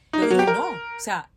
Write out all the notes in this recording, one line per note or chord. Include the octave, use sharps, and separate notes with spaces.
D#4
A#3
F#3
G4
A#4